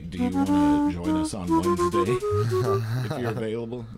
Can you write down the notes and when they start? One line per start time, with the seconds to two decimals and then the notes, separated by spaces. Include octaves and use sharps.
0.18 B3
0.33 C#4
0.47 D4
1.05 D#4
1.48 E4
1.64 F4
1.77 F4
1.92 F4
2.07 F#4
2.21 G#4
2.51 F#4
2.65 G4